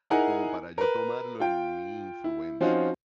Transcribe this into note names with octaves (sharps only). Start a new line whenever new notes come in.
D#4 E4 G#4 A#4 F#5 G#5
A#4 B4
F4 G5
E4
F3 C4 C#4 D#4 F4 F#4